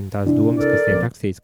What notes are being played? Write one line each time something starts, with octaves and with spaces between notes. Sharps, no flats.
C3 E3 D4
A4 A#4 D5
A#1 C4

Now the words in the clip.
un tās domas, kas tiek rakstīts,